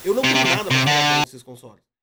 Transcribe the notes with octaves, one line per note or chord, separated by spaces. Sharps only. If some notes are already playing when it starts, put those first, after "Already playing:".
C3
C3
C3
C3
D3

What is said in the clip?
Eu não tenho nada pra falar bom desses consoles.